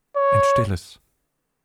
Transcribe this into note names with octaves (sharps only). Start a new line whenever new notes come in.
C#5